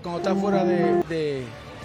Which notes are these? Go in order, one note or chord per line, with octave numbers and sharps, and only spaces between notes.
F4
G3 G4
E3 F4
F4